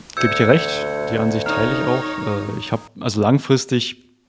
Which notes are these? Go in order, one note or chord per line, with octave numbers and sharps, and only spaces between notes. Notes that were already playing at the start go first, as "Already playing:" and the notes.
D2 E6 G6 G#6 C#7
D#4 C#5 A#5 D#6 F6